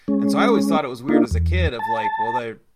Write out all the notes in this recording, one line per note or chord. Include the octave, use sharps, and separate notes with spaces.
G#3 C#4
A#3 D4 D#4 F4
E2
A5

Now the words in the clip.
And so I always thought it was weird as a kid of like, well, they